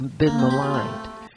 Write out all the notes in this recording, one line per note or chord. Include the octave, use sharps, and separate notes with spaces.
A#3
C4
G4
F4
A3